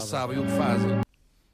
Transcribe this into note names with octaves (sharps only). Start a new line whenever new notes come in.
A2 G3 C#4 G4 C#5